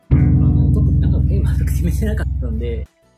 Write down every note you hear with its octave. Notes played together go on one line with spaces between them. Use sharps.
C2 F2 B2 D3